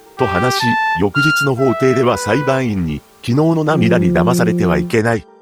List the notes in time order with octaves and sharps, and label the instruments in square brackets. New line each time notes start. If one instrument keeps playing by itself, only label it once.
[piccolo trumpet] G4
A5
F6
E5
B4
[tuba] F3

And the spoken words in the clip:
と話し、翌日の法廷では裁判員に昨日の涙に騙されてはいけない、